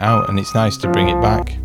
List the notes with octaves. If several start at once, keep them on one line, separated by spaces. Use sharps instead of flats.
D#6
F3